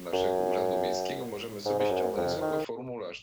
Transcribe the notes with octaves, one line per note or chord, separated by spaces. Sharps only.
F#2
G#2
G#2
F#2
F2
D#3